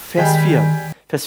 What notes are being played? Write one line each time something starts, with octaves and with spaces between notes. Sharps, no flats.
D#3 G3 G#3 G5 G#5 B6